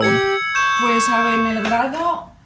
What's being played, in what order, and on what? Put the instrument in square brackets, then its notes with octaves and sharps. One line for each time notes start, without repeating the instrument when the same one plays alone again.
[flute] G4 [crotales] E6 G#6 C#7
[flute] C#6 [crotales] G6 E7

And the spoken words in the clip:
uno? Pues a ver, en el grado